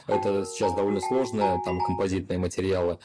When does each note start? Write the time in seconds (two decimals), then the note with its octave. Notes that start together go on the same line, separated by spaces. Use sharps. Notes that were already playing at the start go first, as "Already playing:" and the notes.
0.11 F#4 G5 A5
0.37 A#4
0.63 C#5 G#5 A#5
0.88 F#4
1.02 G5 A5
1.14 F#4
1.41 F#4 G#5 A#5
1.66 F#4 B5
1.79 G#5 A#5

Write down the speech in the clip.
Это сейчас довольно сложные там композитные материалы.